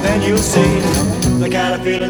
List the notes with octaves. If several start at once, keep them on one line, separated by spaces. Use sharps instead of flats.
D3 F3 C5